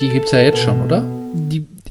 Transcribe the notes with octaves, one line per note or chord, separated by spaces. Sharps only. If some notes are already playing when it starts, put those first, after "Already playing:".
Already playing: A4
B2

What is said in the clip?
Die gibt es ja jetzt schon, oder? Die,